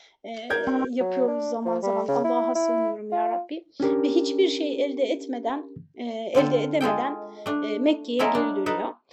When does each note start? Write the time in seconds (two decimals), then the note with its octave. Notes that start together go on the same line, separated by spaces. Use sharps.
0.50 A#4 G6 G#6
0.67 C4
1.01 F#3
1.28 D4
1.65 F3
1.83 G3
2.08 C#3
2.24 E4
2.55 E4
3.12 F4
3.80 C#4 D4 G4 A#4
6.35 D3 C4 F4 A4
6.81 G#3 F4 A4 G5
7.46 A3 D4
8.19 F#3 G#3 E4 A4 A#4
8.35 D4
8.66 D#4 A4 B4